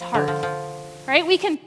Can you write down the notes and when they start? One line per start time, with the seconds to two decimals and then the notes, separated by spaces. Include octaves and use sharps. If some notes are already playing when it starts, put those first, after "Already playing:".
Already playing: F3
0.14 D3
0.28 F3
0.43 F3